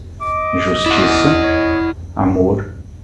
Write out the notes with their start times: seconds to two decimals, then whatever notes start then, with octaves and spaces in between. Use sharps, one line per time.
0.21 D#5 D6
0.86 E4 D5 F#5
1.43 C#5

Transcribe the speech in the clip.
justiça, amor,